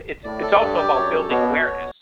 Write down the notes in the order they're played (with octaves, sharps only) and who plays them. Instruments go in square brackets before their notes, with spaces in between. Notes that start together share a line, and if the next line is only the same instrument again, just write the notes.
[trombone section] A2 [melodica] D5
[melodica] A4
[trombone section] G2 [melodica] D5
[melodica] G4
[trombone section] F#2 [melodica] C#5
[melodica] A4
[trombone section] B2 [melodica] C#5
[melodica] F#4
C#5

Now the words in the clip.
it's it's also about building awareness.